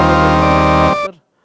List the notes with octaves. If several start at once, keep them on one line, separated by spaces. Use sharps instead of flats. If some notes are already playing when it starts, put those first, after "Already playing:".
Already playing: D#2 D#3 G3 C4 F4
D5